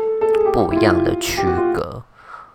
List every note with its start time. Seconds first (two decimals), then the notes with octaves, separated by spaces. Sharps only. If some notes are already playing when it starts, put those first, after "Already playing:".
Already playing: A4
0.21 A4
0.33 G#4
0.45 G4
0.71 E4
0.76 F4
1.37 G4
1.47 F#4
1.57 F4